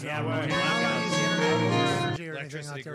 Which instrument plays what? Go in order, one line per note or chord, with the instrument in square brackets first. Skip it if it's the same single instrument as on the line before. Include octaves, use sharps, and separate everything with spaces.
[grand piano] A#2
C#3
D#3
[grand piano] F3 [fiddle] C#5
[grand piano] A#3
F3
[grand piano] D#3 [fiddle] C#5
[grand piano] F3
[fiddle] A#4
[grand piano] A#2
[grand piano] C#3 [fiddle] F4
[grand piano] G#2